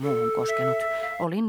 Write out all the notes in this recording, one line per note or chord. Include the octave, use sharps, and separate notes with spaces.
A4
E5
F5